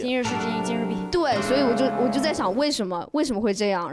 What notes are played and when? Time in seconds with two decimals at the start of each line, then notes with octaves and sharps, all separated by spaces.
0.25 C2 F#3 D4 F#4 A4 A#4
1.32 E2 C#3 G#3 A3 C4 D4